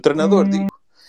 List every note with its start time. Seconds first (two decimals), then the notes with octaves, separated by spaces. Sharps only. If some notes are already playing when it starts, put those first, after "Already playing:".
0.17 G3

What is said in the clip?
treinador, digo.